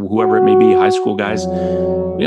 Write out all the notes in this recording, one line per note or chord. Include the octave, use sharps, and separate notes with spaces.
F#4
F2 F#3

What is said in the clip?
whoever it may be high school guys you